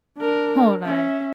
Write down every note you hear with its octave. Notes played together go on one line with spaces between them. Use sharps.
D4 A#4
C#4 E5